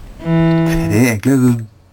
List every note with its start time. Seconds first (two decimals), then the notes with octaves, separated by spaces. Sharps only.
0.22 E3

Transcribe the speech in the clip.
tre egentlig